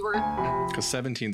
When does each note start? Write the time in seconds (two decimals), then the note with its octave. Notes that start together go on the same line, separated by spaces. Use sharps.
0.14 D2 G#5
0.37 C3 F3 B5